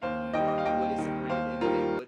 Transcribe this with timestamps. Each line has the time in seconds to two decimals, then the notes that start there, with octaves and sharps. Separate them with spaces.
0.02 D#2 C5 F5
0.33 D#3 G3 D#5 G5
0.48 D#5
0.58 F5
0.65 D#2 D#5 G5
0.98 D#3 G3
1.29 D#2 C5 F5
1.61 D#3 G3 F4 A#4